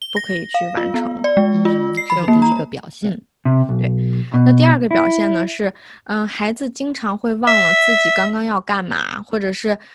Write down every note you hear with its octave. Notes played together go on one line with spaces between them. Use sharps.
G7
A#6
F5
F4
B3
D5
G#3
F4
C7
B5
A#3
A#5
C3
B1
B2
E4
E5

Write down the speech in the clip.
不可以去完成，嗯，这是第一个表现。对，好，那第二个表现呢是，嗯，孩子经常会忘了自己刚刚要干嘛，或者是